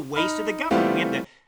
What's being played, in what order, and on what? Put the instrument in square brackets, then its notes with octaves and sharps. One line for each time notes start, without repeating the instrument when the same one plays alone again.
[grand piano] D#4 B5 F6
E3 G3 A3 B3 C4 F4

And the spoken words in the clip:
waste of the government. We have the,